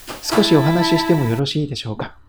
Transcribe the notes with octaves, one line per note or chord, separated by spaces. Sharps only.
E4 A5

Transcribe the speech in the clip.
少しお話ししてもよろしいでしょうか？